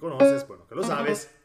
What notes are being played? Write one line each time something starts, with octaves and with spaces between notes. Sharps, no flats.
C#4
A#3
G#3
A#3
G#3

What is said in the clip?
conoces, bueno, que lo sabes,